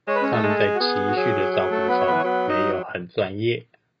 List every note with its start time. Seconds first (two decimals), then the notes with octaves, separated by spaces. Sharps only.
0.07 G#3 C#5
0.16 B4
0.22 C#4 C#5
0.31 A3 A4
0.43 G#3
0.49 A4
0.56 G#4
0.75 F#4
0.80 B3 G#4
1.07 F#4
1.16 F#3 G#4
1.53 G#4
1.71 A3 A4
1.88 B3 B4
2.00 C#5
2.06 B3 B4
2.13 E3
2.19 C#5
2.24 F#3 B3 B4
2.48 D#4 D#5